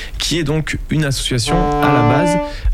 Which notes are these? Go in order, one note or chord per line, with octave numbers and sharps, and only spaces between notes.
D3
D4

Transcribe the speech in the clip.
qui est donc une association à la base.